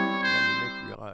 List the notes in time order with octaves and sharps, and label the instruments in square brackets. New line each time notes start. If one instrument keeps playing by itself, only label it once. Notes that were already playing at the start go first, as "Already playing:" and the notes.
Already playing: [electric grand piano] G3 C4 E4 G4 [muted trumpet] C#5
[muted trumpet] C5